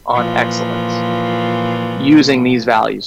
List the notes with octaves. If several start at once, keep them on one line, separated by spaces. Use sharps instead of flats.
A#2 E3 F3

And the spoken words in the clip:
on excellence using these values.